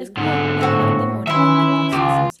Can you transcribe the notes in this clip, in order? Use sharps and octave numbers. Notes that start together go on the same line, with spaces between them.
G#2 D3
A2 C4 F#4
D#3 E3 C#4 E4 E5 C6 E6
C#2 F4 G4